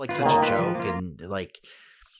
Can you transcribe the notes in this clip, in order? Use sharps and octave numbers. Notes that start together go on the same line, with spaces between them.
F4 B4
C#3
D#3 A#3
F4 B4
F3
A#3 F4